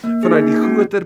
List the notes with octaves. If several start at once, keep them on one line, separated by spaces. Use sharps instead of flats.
A#3
D#4 G#4
A#3
C#4 F#4